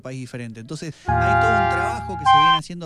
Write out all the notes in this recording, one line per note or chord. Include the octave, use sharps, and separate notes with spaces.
D#2 A2 F4 G4 F5 G#5
G5 C6